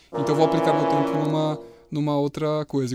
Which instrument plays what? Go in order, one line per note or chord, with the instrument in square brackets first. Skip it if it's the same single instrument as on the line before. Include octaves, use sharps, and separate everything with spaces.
[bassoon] A#2 [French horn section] E3 C#4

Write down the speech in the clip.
Então eu vou aplicar meu tempo numa numa outra coisa.